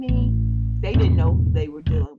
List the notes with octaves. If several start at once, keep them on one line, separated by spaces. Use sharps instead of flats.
A1
E1 E2 A2 C4
E1